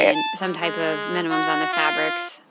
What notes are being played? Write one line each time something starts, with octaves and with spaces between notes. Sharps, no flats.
A5
G3
G#3
F#4
F4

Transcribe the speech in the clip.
then some type of minimums on the fabrics.